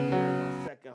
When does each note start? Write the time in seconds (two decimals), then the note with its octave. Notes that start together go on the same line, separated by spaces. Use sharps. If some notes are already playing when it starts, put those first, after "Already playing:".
Already playing: C#3 B3
0.12 F#3